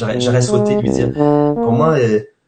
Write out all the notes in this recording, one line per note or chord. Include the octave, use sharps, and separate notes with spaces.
B2
G#3
C2
D3
A#3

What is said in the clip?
j'aurais souhaité lui dire. Pour moi euh,